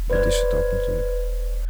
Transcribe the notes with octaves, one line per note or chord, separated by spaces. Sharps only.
B4 C5 D5 G#6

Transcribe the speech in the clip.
Dat Ja. is het ook natuurlijk.